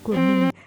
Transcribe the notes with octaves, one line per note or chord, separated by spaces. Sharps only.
C4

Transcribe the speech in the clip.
của mình,